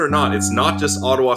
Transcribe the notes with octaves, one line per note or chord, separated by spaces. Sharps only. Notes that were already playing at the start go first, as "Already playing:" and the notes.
F#2 G3 D4 F#5 F6